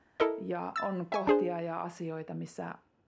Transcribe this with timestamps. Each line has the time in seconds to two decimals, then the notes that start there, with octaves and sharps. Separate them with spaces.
0.20 E4 A4 A#4 D#5
0.76 E6 A6
1.12 E5 G#5 C#6
1.27 D4 G#4 C5